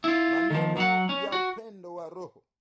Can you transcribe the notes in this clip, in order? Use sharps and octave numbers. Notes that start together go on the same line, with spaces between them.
E4 F4
D#3 F3
F#3 F#5
C#4
F#4